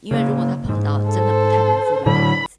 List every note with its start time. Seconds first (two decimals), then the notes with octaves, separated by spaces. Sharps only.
0.11 C#3 A#3
0.69 G#2
1.08 A4 C5
2.06 A2 D3 F#3 B5